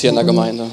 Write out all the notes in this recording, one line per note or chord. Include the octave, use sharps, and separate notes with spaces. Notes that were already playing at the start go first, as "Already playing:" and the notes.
D#3
D4
A#3
F3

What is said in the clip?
hier in der Gemeinde